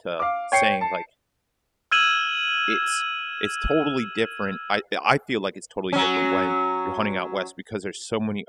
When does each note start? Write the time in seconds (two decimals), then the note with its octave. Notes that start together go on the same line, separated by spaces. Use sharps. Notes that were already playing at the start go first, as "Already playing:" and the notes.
0.20 F5 D6
0.52 C#5 G5 C7 C#7
0.81 A5
1.91 E6 F6 G#6 D#7 E7 F#7
5.93 F#3 C#4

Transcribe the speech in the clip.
to saying like it's it's totally different. I I feel like it's totally different when you're hunting out west because there's so many